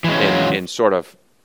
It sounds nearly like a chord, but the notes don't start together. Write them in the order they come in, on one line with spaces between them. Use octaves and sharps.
E3 G#3 C#4 F#3 F4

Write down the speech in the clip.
and and sort of